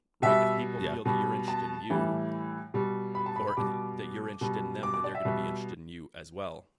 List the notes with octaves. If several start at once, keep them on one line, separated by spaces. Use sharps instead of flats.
B2 G3 E5
B2 G3
A5
A2 E3 G3
B2 G3
B5
A5
B5
B5
B2 G3 D6
B2 G3
D6
D6
D5
E5
B2 G3